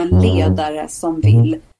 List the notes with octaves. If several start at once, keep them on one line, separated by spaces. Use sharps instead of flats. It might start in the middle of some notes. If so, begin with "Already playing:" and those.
F2
F#2
G#2
A#2